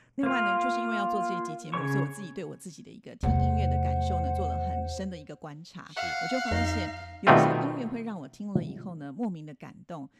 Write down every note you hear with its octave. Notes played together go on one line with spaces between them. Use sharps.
A#3 F4
C#3 C#5 C#6
E2 C3 A3 C5 F#5
F5 F#5
F2 D#4
B2 D#3 G3 A3 C4 F4